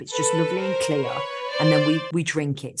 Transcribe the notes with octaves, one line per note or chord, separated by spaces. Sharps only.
A4 B4
A#4 C5
B4 C#5
C5 D5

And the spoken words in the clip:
It's just lovely and clear. And then we we drink it.